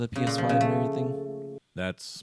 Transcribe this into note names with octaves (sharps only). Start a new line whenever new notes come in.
C#3
A#2
F3
C#3
A3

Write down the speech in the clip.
the PS5 and everything. That's